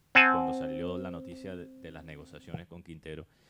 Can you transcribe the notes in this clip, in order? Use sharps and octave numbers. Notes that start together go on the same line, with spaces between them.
C4 F#5 G#5 A5